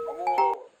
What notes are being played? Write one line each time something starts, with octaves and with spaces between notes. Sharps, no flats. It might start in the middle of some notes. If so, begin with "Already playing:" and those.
Already playing: A#4
G#5
G4 G5 A#5